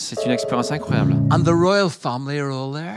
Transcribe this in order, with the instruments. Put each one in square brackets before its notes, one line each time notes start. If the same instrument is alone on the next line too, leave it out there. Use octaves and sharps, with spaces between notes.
[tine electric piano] G#4 A4 C#5 D#5 E5
F#2 A#2 D3 F3 G#3 C#4